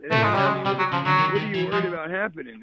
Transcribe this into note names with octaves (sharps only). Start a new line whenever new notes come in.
C3 A3
G#3
C#3 G3
G#3
C3 G3
F#3
C#3 F3
D3 F#3
D#3
D#3
E3
F3 G#3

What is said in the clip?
Yeah. You know, what I mean, what what are you worried about happening?